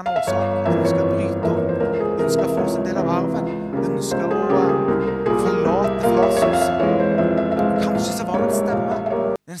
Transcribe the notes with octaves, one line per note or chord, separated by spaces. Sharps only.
F5
E5
G1 C#5
F2 E3 A#3 E5
C#5
G1
F2 E3 A#3 E5
C#5
C5
C#2 A#4
G#4
C3 E3 A#4
E5
E5
C#2 C#5
C3 E3
C#2
C#3 G3 A#3
C#2 C5
G#4
F4
C#3 G3 A#3 G4
G#4
C2 A#4
A#4
A#2 G3 A#3 G#4
A#4
C2
E5
A#2 G3 A#3 F5
C#5
E5
C#5
F2 E5
F5
E5
E3 G#3 C#5
C5
F2 E5
E5
E5
E3 G#3 F5
E5
A#1 F5
G#2 G3 A#3 C#5
E5
A#1 F5
E5
E5
G3 A#3 C#5